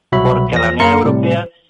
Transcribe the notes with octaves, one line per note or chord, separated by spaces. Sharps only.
C2 B2 F#3 F#4 E5 B5
E2 F3 A#6
F#2 A#3 A#4 A#5 C6 C#7
A2 C3 G3